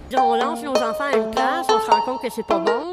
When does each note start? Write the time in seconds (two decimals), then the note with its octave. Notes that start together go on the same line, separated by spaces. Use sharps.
0.17 G5
0.41 A#3
0.75 D#5
1.13 A3
1.37 C4
1.69 A4
1.92 A#5
2.51 E4
2.67 A#4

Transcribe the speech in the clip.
On lance nos enfants à une place, on se rend compte que c'est pas bon,